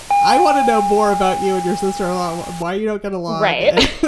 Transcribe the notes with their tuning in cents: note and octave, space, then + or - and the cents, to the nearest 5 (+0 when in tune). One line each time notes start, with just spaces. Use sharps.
G#5 -45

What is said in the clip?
I want to know more about you and your sister-in-law. Why you don't get along?" Right.